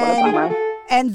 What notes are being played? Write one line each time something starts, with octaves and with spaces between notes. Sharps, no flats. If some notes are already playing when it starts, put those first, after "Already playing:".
G5
G#4
F4
F#4
A4